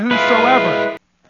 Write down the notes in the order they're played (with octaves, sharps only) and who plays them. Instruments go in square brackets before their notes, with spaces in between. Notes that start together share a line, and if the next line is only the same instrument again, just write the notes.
[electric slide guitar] G#3 E4 G#4 [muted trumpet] F4 [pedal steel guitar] B4